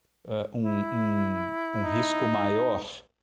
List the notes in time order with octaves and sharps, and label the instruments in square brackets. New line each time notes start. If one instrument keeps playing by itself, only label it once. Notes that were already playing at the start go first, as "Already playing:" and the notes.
[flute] E4
[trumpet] D#4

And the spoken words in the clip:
uh, um, um, um, risco maior